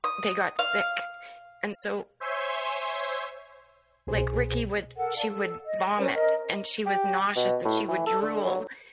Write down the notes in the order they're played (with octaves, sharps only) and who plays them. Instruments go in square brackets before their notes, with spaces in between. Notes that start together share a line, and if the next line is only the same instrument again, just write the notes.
[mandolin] D#6
F5
[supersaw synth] C5 C#5 E5 G#5 C6
[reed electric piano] C2 B2 G#4 C5
[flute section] A4 A#4 F#5
D5 F5 A5
A4
D#5
C#4 A#4 C5 D5
A#4 D#5
[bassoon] G4
B2
A2
E3
A4
D3
F#3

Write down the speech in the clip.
they got sick and so like ricky would she would vomit and she was nauseous and she would drool